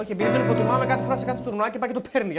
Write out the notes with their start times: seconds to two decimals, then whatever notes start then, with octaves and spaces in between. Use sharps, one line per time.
0.21 C2 B2 F#3 E4
0.56 D#4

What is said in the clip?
Όχι, επειδή τον υποτιμάμε κάθε φορά σε κάθε τουρνουά και πάει και το παίρνει, γι'